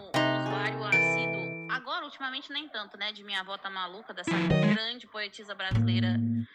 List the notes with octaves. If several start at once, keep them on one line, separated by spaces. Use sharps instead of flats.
C3 D#4
G#4 A4
E3 A4 A#4 D7
F3 E4
D#3 E3 F#3 D#5
G#3
A2 A#3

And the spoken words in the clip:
como um usuário assíduo, agora, ultimamente, nem tanto, né? De Minha Avó Tá Maluca, dessa grande poetisa brasileira